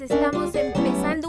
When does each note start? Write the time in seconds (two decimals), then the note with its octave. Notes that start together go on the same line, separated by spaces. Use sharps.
0.10 C#4 D4 A#4 D5 E5
0.33 G3 F4
0.54 G#4 D5 F#5
0.75 F#3 G3 A3 B3 C#4 E4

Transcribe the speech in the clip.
estamos empezando